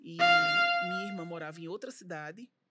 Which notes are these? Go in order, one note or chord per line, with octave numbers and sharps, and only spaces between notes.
F5